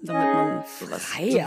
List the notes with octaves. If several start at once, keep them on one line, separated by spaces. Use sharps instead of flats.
C#4 D#4 G#4 D#5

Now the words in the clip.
Damit man sowas, Freier?